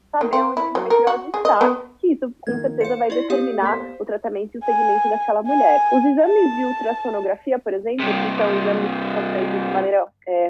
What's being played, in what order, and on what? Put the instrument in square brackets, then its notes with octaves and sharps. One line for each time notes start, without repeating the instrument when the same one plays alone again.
[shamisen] D#3
C4
E4
F#3
A#4
F#4
G#4
D#5
B3
[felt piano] D#3 F3 A#3 [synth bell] G#6
[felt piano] C5 [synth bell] F5 C#7
[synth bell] E4 F4 D5
B3 G4 F5
[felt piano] A#3 C6 B6
C5
[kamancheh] G#5
G#5
A5
[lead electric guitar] G2 C3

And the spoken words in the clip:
Saber onde a endometriose está, que isso com certeza vai determinar o tratamento e o segmento daquela mulher. Os exames de ultrassonografia, por exemplo, que são exames que são feitos de maneira é,